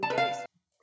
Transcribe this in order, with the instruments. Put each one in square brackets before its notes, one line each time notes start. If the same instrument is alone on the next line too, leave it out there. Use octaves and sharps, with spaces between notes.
[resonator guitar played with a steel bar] A5
B4
F5